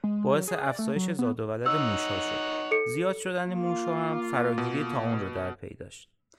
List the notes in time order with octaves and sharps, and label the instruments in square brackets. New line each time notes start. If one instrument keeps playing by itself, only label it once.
[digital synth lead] G#3
F#3
G#4
D5
A3
F#3
B3
[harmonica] D#4 C#5 F#5 [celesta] E6
[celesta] A4 C#7
[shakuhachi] A#3 [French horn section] F4
[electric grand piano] B2